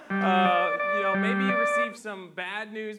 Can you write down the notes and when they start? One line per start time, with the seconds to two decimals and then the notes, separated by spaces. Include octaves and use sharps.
0.10 G3
0.45 D5
0.80 D5
1.14 G3
1.49 D5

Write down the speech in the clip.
Uh, you know, maybe you received some bad news.